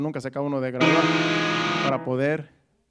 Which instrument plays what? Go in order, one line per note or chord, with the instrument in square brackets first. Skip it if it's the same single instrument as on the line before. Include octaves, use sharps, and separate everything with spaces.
[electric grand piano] E3 D#4 [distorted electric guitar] F3 G#3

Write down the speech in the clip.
nunca se acaba uno de graduar, para poder